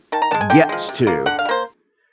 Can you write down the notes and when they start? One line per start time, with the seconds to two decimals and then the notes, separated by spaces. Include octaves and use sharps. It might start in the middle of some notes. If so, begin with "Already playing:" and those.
0.12 D#3 A5
0.22 A#5
0.31 G#3 B3 A5
0.41 G#5
0.50 D3 G5
0.69 F3 G#3
0.88 C3
1.07 F3 A#3
1.26 D3 F#5
1.39 F5
1.45 G3
1.49 A#3 C5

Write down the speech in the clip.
gets to.